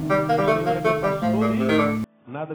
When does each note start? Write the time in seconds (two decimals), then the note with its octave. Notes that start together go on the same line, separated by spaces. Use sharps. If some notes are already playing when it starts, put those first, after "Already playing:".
Already playing: C3 D#3
0.10 G3
0.29 A#3
0.38 G3
0.47 A3
0.66 A#3
0.84 A3
1.03 G3
1.22 A2 F3
1.41 A#2
1.59 C3
1.68 D#3
1.78 D3